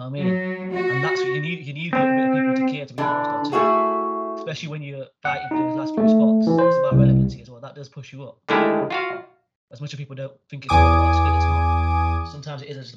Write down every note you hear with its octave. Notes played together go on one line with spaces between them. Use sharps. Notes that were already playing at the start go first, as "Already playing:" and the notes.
F#3
F#4
C4
D3 E3 D4
A3 E4 F#4 G#4
F#5
D#4
A3
E3
C5
C2
D3 D#3 G#3 A3 E4 G4
F4 F#4 F5
E2 G#5 D6 D#6